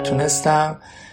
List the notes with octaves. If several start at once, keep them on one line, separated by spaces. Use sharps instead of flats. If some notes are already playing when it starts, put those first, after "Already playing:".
Already playing: C#3 C#5 F#5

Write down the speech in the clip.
تونستم